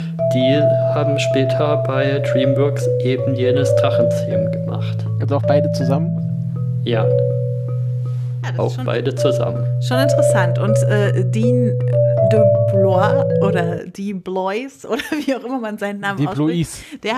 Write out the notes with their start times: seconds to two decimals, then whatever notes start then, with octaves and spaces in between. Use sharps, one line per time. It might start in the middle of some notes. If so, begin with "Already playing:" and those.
Already playing: E3
0.19 B2 E5
0.40 E5
0.56 B2 E5
0.82 E5
0.94 B2
1.04 E5
1.24 E5
1.31 B2
1.46 E5
1.69 B2 E5
1.93 D5
2.06 B2
2.19 C#5
2.26 D5
2.33 C#5
2.43 B2 C#5
2.81 B2 B4
3.18 A2 C#5
3.43 B4
3.56 A2
3.63 C#5
3.69 D5
3.93 E3 D5
4.31 E3 C#5
4.68 A2
5.06 A2
5.43 E3 D5
5.81 E3
6.18 B2
6.56 B2
6.93 B2 C#5
7.02 B4
7.10 C#5
7.30 B2
7.69 B2
8.06 B2
8.43 B2
8.81 B2
9.18 B2 D5
9.55 B2
9.93 B2 E5
10.01 D5
10.09 C#5
10.17 D5
10.30 B2
10.68 B2 C#5
11.05 B2
11.42 B2 B4
11.80 B2
11.93 D5
12.17 A2 E5
12.36 D5
12.55 A2 D5
12.74 D5
12.93 E3 C#5
13.03 B4
13.11 C#5
13.30 E3 B4
13.49 A4